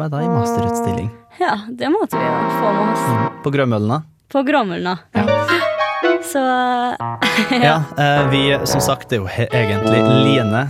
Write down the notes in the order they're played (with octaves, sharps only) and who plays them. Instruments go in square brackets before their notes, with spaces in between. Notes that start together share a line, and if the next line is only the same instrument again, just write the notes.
[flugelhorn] A#3
[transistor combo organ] E3 G3 A#3 C4 C#4 A#4
[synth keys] G#3 A#3
G#2 C#5 D5 A#5 D6 F#6
C6 E6 F6 G6 G#6 A#6
D#5 E5 C#6
D#5 G5 G#5 C#6
E4 F4 B4 E5 F#5
[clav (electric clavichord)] A#2
E3 B3 G#4 B4
C2 C#3 A3
B1 F#2 B2
[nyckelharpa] A4 E5
[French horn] A2 [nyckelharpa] E5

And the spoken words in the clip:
med det i masterutstilling. Ja, det måtte vi jo få med oss. Mm, På Grønmølna. På Gråmølna. Ja. Så Ja, eh, vi, som sagt, det er jo he egentlig Line